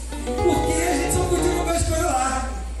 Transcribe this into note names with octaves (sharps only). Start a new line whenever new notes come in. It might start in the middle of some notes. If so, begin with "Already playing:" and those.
D4
B3
G#4
B4
B4
D#4
C#4
D3
C#3
D#3
G#4